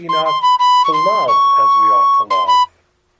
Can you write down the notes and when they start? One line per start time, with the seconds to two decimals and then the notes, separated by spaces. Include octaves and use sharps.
0.09 C6
0.25 C6
0.42 B5
0.59 B5
0.84 C#6
0.93 C6
1.28 C#6
2.30 C6
2.47 B5